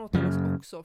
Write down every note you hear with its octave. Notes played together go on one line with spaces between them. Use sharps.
F#2 C#3 F3